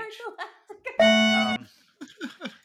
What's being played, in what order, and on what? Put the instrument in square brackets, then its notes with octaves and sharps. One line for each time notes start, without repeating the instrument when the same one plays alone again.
[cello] A3 F#5 [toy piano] E5